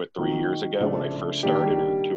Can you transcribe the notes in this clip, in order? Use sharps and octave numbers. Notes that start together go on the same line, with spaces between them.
D#3 F#3 A#3 D#4 F#4
C#3 F3 A3 D4
D#3 G3 A#3 D4 G4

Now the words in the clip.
it three years ago when I first started, or two